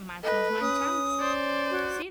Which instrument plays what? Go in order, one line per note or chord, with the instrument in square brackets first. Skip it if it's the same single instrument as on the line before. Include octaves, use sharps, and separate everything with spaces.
[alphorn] A4 [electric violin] B4 [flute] D#5
[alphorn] C#4 [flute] D#6
[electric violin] C5 D5
[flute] F#4